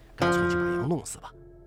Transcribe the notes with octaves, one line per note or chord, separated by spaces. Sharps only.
F3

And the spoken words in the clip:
干脆就把羊弄死吧！